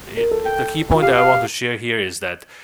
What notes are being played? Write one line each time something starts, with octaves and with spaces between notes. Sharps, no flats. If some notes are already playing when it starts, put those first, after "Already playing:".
A#4
A4
G5
F4
G4 F5
F5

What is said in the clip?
It, the key point that I want to share here is that